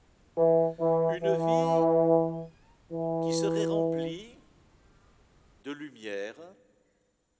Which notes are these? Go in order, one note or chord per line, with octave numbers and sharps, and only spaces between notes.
E3
E3
E3
E3